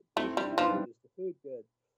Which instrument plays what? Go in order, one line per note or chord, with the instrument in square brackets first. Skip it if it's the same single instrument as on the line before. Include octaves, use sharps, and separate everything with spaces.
[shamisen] A3 [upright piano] C4 E4
[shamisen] G3
[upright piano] D4
E4
[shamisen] F3 [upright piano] B3 D4
[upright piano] G3